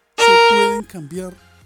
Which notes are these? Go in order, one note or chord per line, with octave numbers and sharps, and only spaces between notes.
A#4